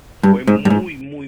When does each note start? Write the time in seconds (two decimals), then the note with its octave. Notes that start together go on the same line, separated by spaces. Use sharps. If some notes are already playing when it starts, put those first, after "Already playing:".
0.23 G2
0.47 G#2
0.65 G2
0.70 G#2